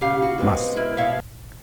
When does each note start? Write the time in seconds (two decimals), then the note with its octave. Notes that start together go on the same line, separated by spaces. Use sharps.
0.01 C#3 G4 F5
0.22 F#4
0.38 G#3 B3 C4
0.76 E4 A#4
0.97 B2 C#5 E5 F5